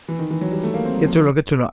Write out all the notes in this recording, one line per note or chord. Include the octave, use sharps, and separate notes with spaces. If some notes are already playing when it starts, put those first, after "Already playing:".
E3
D#3
E3
F#3
G3
A3
A#3
C4
F#3
F3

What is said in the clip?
Qué chulo, qué chulo.